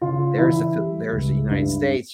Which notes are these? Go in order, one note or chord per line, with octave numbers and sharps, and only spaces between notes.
C#3 F4
E3 E4
G3
C#2
G2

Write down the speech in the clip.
there's a there's the United States.